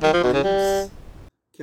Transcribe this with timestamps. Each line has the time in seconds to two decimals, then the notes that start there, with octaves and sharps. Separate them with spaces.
0.03 D#3
0.13 F3
0.23 B2
0.34 C#3
0.44 G3